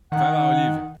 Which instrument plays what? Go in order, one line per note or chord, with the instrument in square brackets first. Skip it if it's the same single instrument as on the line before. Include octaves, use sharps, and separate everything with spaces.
[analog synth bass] D#3 [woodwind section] F#5